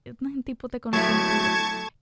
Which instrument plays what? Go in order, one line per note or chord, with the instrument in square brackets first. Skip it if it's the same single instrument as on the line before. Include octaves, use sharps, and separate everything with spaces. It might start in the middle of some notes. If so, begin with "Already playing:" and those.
[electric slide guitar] F#3 A3 E4 [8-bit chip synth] A5 C#6 G#6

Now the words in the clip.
un tipo te conoce, no te diría.